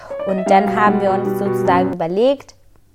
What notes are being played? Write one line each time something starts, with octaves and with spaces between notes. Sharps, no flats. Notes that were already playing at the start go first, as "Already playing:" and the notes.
C#5
D5
D#5
E5
G3 F5
B2
F#5
G3
B2
G3
B2
F#2